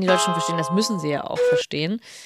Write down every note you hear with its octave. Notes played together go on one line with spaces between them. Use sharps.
G#4 C5 E5
B4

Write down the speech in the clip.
die Leute schon verstehen, das müssen sie ja auch verstehen.